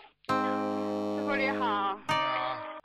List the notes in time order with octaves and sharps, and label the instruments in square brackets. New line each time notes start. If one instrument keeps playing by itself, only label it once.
[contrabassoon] G#2 [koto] C4
[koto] D#4 D5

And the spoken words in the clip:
师傅你好，你好，